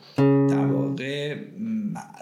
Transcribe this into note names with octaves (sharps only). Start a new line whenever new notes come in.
C#3